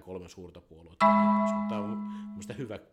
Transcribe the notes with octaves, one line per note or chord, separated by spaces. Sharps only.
G#3 E5 B5 C#6 E6